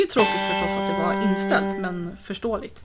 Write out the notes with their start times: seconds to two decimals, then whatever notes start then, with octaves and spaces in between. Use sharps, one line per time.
0.19 G3 A5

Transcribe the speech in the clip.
ju tråkigt förstås att det var inställt men förståeligt.